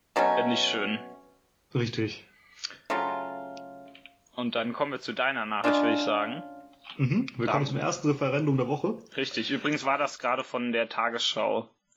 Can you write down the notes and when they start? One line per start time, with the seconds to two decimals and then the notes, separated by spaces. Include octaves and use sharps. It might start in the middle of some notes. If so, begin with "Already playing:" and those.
0.16 B2 F#3 A3 C#4
2.90 C#3 F#3 A3 F4
5.64 C#3 G#3 D4 F4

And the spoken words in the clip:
Nicht schön. Richtig. Und dann kommen wir zu deiner Nachricht, würde ich sagen. Mhm. Wir kommen zum ersten Referendum der Woche. Richtig. Übrigens war das gerade von der Tagesschau